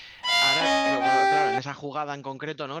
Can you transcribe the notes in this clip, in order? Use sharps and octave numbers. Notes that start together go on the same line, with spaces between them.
F5 B5
C#4 D#5
G4